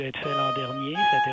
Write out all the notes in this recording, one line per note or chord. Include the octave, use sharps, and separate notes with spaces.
D#5
G#5